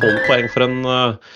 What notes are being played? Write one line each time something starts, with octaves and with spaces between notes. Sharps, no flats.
G#6
G6
A6
B6